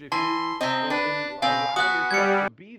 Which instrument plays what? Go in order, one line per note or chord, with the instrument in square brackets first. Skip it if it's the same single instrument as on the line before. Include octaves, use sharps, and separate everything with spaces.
[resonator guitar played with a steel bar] E3 [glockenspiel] A5 [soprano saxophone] C6
[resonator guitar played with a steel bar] C3 D#5 [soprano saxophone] C4
[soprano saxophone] D4 [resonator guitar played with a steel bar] B4
[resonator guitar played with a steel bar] B2 C4 [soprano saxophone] F5 [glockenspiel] G#5
[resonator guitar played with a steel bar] B3 F#5 [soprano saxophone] F#4 [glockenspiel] D#6 F#6
[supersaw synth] G3 [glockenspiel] G#6 C#7